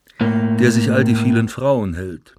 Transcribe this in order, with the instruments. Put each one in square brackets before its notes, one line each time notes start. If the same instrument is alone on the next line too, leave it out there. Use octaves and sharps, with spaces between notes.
[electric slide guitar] A2 A#3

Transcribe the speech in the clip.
Der sich all die vielen Frauen hält.